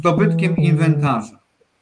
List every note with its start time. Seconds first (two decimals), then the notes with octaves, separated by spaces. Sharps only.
0.17 E3
0.58 D3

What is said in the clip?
dobytkiem inwentarza.